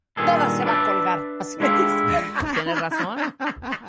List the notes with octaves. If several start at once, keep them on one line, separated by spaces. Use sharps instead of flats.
G2 A#2 D#3 G#4 A4
D4 B4 D5 E5 A5
G#3 D4 E4 F4 G4 A4